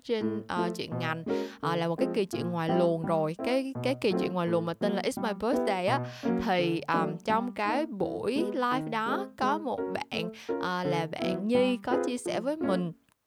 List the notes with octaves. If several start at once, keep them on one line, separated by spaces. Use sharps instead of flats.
A2
F3 A3
B2
G#3 C#4 F#4 A#4
D3
F3 G#3 C4
A#2
G3 C4 E4 G4
G3
C4 E4
B2
F#3 A3 C4 F4
A2
F#3 A#3
G3
B3 E4 G4
B2
F#3 A#3 C#4
D3
F#3 A3 D4
G3
A#3 D#4
E3
G#3 B3
D#3
G#3 C4
G#3
C#4 F#4 A#4
A3
C#4 F4 A#4
D3
F#3 B3 E4
G3
C4 F4 G#4 B4
F3
A3 C#4 F4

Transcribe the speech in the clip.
trên uh, chuyện ngành. Uh, là một cái kỳ chuyện ngoài luồng rồi. Cái cái kỳ chuyện ngoài luồng mà tên là It's My Birthday á thì um, trong cái buổi live đó có một bạn uh, là bạn Nhi có chia sẻ với mình